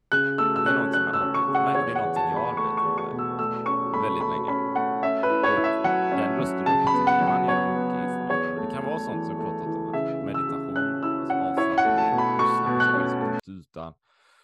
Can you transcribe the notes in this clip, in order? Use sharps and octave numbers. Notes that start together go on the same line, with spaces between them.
C#3 F#6
A3 E6
E6
C#4 F#6
C#4 F#6
E6
C#4
C#6
C#3
F#5
E2 C#5
F#5
E2
A5
E2
B5
A3 C#6
C#6
E2
C#6
B2
E6
A3 E6
C#4 C#6
A3 B5
A3 B5
C#4 B5
A3 F#5
C#4 E5
B4
E4
C#5
E4
E5
F#3 F#5
C#4
F#3
C#3 A5
B5
B3
F#5
F#3
F#5
B3 C#5
B3
B3
E2 C#5
A3
A3
E3
A3
E3
C#3 E5
C#3
E6
C#3
C#4 F#6
E4 E6
C#4 F#5
E4 C#5
F#5
A3
A5
B2
B5
A3 C#6
B2
F#6
C#4
A3